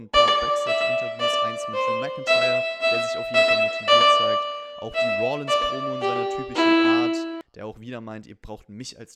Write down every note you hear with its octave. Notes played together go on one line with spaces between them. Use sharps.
D5
E5
D5
C5
E5
E5
E5
D5
E5
D5
G4
E4